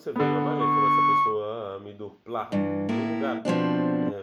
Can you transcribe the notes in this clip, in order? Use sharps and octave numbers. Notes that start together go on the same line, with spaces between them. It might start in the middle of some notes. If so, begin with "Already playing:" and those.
D3 B3
C#6
G2 E3
A2 A#3 E4
B2 F3 C4 D4